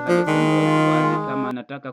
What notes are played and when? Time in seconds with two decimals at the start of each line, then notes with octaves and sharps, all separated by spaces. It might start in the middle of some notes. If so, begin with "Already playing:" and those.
Already playing: D4
0.08 F3
0.26 D#3 G#3
0.65 F4
1.02 G#3